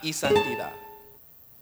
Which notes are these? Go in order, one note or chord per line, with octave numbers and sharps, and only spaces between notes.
C#5
G#4
A5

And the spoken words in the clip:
y santidad?